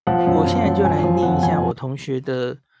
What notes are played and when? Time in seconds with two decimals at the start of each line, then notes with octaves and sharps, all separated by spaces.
0.07 F3 F#5
0.27 F#2
0.45 F#2
0.65 F#2
0.85 F3 G#5
1.04 F3
1.22 F2 F#5
1.43 F2 G#5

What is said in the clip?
我现在就来念一下我同学的